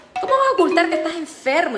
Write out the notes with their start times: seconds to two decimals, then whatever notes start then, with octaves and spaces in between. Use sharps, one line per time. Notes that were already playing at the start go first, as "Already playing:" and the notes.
0.16 F#5
0.28 C#5
0.58 F#4
0.71 E4
0.92 D#5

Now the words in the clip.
¿Cómo vas a ocultar que estás enfermo?